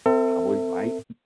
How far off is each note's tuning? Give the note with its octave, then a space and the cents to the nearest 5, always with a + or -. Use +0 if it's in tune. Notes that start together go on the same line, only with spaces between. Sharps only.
C4 -20 A4 +40 E5 +0